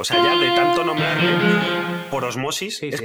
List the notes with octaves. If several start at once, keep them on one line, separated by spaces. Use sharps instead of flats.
F4
D#3
F3
G#3
F3